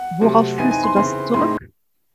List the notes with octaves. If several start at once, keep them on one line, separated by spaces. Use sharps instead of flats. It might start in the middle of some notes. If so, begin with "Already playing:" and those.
Already playing: F#5
C3 F#3 A3
E3 C4 D#4 G#5
G#5
C6
C#3 E3 C4 C6
A2 G#3 C4 D#4 C6